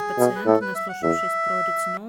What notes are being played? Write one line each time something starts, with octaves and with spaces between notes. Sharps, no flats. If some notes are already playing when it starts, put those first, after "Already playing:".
Already playing: G#4
B2
B4
A2 A4
B4
E5
F#5
E2 E5